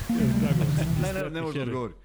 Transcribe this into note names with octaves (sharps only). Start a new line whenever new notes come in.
A#3
C#2 C3 G3 A3
G3 A3
D#3 F3
D3 E3
D#3
E3
D#3